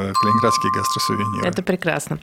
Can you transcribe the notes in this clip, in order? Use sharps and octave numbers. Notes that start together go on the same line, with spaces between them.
C6 D6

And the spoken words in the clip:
калининградские гастросувениры. Это прекрасно.